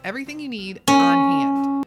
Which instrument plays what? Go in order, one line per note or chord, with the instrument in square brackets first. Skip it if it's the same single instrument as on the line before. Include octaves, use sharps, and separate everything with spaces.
[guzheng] C#4